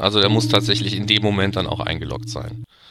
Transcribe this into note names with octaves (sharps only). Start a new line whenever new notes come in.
A#2 D4 D#4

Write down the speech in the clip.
Also der muss tatsächlich in dem Moment dann auch eingeloggt sein.